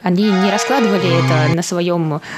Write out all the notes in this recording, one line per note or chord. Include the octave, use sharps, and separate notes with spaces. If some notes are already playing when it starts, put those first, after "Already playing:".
F5 F#5 G#5 A#5 D#6
A#4 B5 D#6
C3 G#5 C6 D6 C#7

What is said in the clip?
они не раскладывали это на своем